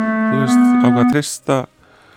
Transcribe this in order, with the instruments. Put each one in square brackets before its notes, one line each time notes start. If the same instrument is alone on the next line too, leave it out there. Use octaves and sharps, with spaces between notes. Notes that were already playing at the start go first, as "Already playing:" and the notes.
Already playing: [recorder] A3
B3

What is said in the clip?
þú veist, ákvað að trista